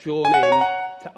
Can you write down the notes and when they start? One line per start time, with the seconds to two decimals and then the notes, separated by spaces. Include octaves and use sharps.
0.25 G#5
0.34 F#5
0.43 C#5
0.52 A#5
0.61 F#5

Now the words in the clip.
drawn in to